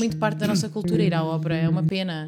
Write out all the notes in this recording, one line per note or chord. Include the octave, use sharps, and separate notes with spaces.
D#3
F3
E3
D#3
E3
D#3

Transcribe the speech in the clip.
muito parte da nossa cultura ir à ópera, é uma pena.